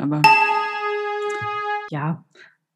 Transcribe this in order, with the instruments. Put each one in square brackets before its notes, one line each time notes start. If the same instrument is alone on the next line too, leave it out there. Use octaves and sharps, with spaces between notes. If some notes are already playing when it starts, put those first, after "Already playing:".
[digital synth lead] G#4 [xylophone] A5